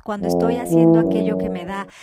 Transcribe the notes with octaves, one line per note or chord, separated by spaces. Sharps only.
F2
E3
F#2